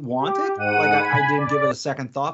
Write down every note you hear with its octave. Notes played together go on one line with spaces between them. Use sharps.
G4
G#2 F#5 D#7
G#5 B5
D5